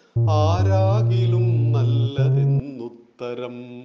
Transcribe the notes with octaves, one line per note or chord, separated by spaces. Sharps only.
A#2
G#2
G2
G2
G#2
A#2
C3
C#3